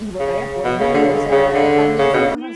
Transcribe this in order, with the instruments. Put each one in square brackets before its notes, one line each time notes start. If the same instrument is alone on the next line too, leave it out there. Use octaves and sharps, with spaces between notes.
[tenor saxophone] C#3
B2
C#3
D3
C#3
C#3
D3
C#3
B2